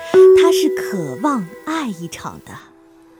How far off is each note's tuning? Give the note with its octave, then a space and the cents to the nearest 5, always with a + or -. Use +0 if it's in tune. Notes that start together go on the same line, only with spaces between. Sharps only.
F#4 +30